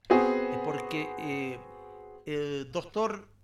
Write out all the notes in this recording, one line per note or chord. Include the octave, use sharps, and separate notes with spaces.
B3 C4 F#4 G#4